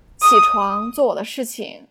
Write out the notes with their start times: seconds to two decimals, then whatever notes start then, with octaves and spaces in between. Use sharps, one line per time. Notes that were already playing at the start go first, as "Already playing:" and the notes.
0.23 D#6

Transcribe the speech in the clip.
起床做我的事情？